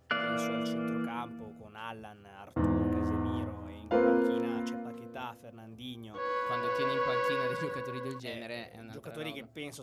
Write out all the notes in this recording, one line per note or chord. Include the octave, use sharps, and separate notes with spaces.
E3 A#3 D5 F5 F#6
E2 G#2
A#3 C4 F4 B4 F5
B4 C#5